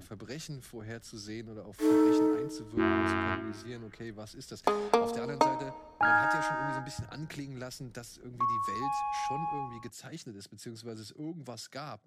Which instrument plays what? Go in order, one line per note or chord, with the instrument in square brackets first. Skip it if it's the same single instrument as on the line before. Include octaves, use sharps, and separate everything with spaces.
[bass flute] D#4 [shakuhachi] A4
[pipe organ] F#2 [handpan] A3 E4 F#4
[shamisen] G#3
A#3
D#4
[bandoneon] D#4 [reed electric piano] G#5 F6 G#6
[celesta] C#6
[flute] G#5